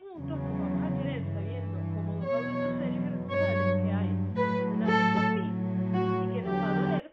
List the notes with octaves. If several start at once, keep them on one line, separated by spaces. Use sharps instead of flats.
E2 C#3 F#3
G2 E3
E2 B2 F#3 C#5
G2 F#3 C#5
A2 F#3 B4
A4
A2 F#3
F#4
E2 D3 F#3 G4